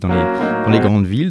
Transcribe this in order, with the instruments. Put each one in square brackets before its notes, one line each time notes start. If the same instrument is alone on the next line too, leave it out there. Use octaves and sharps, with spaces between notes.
[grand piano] F#3 A#3 C#4
A2 F#3 A#3 D#4
B2 G#3 C4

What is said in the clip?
dans les, dans les grandes villes.